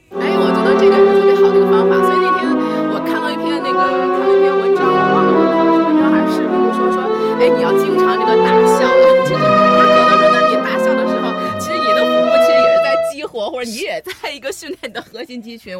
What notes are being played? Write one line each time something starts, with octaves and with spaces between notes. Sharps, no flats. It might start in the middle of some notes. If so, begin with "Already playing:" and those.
F#3 A3 C4 G4
F#3 B3
F#4
E3 A3 C4 D#4
E4
F#3 C4 F#4
G4
D#3 G3 C4 F#4
E4
F#3 A3 C4 D#4
F#4
E3 A3 C4 A4
B4
G4
F#4
F#3 B3 A4
C5
E3 G3 B3 D#5
F#3 A3 C4 C5
D#5
E3 B3 D#5
E5